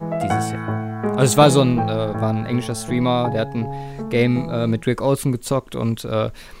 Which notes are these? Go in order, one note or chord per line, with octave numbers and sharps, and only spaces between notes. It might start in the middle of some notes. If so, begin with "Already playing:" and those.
Already playing: E3 G#3
E5
F5
A2 F#5
A2
G#3
E3
A2 G5
A2
A3
E3
C#3 G#5
C#3
A3
E3